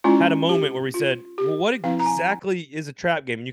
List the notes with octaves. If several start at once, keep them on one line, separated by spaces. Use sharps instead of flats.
G#3 C#4 E4 F4
G4
F4
G4
F3 C4 E4 F5
A#5
G#5